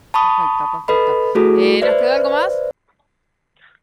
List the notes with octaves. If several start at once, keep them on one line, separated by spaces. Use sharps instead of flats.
A5 B5 C#6 D#6
A4 B4 D#5 B5
A3 E4 F#4 G#4 A4
B4 C5 D5 E5